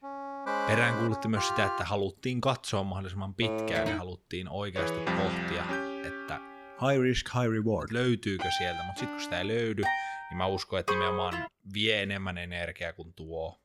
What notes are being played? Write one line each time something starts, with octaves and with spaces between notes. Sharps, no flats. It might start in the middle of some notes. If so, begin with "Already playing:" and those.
C#4
G#3 C#4 C5 B5 D6 F#6
C#4
F4 G4 F6
A2
D2 D#3 E5
D#4 E4
E3 G#4 B4 C#5
C2 F2 F3 G3
C#4 G4 G6
G5
D4
G5 A#5
G#4 C5 B5 C#6
E4 F4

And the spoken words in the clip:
peräänkuulutti myös sitä, että haluttiin katsoa mahdollisimman pitkään ja haluttiin oikeasti pohtia, että High risk, high reward. Löytyykö sieltä, mutta sitten kun sitä ei löydy, niin mä uskon, että nimenomaan vie enemmän energiaa kuin tuo.